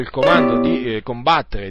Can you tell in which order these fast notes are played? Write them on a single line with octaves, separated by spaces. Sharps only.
C#5 D5 E4 B3 G4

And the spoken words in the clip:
il comando di eh, combattere,